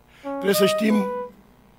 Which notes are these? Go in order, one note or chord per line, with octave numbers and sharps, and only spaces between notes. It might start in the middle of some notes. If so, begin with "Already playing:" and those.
C#4
D#5
B4